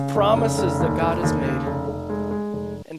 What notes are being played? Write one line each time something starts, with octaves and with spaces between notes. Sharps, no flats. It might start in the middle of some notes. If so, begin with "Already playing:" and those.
Already playing: C#3
F1
C#3
F1
D#2
F1
D#2
C#3
F1
F1
G#3
G#3
F1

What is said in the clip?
promises that God has made and